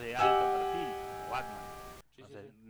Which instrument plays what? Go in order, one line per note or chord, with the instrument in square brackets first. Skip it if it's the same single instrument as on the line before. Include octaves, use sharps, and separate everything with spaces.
[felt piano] G4 D#5 F#5 G#5 E6